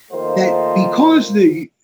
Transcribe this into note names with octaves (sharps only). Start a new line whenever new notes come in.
D#3 F3 A3 A#3 F4 C5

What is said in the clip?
that because the